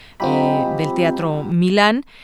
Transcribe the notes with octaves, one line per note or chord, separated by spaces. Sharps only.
F#3 G#3 C4 F4 G4 B5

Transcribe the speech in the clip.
eh, del Teatro Milán.